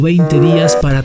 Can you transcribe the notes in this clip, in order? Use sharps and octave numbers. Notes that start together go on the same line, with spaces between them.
D#3
F4
D5
B3